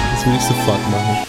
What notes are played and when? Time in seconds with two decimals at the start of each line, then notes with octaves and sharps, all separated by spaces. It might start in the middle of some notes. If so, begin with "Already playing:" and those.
Already playing: B2 G#3 C#4 E4 G#5 A#5
0.34 G5 A5
0.90 F#5 G#5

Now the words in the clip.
Das würde ich sofort machen.